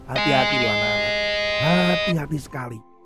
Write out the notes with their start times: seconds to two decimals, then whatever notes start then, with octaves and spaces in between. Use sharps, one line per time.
0.16 D#5 G#5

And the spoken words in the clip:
Hati-hati loh anak-anak. Hati-hati sekali.